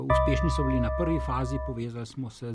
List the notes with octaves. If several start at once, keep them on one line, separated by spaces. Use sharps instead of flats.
C2 D#5 B5 D6 A6